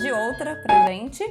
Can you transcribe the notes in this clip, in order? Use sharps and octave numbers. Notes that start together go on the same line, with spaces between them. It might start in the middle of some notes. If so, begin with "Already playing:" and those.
Already playing: G#6
G#5